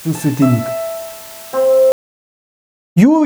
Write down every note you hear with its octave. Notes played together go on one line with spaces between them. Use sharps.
A5
E5
C4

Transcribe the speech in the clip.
зүйлсүүдийн нэг. Юу